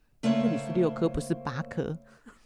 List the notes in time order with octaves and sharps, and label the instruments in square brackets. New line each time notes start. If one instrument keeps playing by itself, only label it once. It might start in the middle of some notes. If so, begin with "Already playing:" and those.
[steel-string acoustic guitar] C#3 A3 A#3 C5 C#5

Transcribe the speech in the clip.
这里是六颗，不是八颗。